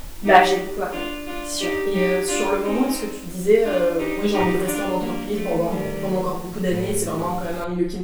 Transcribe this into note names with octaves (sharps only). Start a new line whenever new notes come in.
D#4 G4
D4 F4
D4 F4
D#4 G4
D#4 G4
D4 F4
C4 D#4
D4 F4
D#4 G4
D#4 G4
D4 F4
G3 A#3
F3 A3
D#3 G3
A2
G2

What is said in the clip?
bah j'ai beaucoup appris. Sûr. Et euh, sur le moment, est-ce que tu disais, euh, moi j'ai envie de rester en entreprise pendant, pendant encore beaucoup d'années, c'est vraiment quand même un milieu qui me